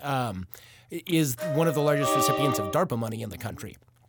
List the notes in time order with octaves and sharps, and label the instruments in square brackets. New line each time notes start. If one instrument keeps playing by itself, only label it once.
[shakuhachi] D#5
[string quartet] D#4 G4 C#5 [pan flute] D6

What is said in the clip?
Um, is one of the largest recipients of DARPA money in the country,